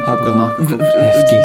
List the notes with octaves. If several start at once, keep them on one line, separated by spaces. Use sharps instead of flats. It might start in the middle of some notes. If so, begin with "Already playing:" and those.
Already playing: D5
D#5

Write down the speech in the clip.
Ich habe nachgeguckt. Heftig.